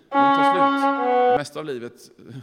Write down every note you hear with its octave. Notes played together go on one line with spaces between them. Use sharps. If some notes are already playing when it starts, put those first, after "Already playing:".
C#4
C#4
B3